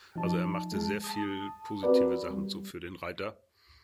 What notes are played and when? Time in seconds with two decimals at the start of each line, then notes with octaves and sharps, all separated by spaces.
0.16 F3 D#4 A5
0.72 G#3 A5
1.04 A5 D#6
1.83 C4 F#4 A#4 B4 D5
2.30 G3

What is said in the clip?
Also er machte sehr viel positive Sachen so für den Reiter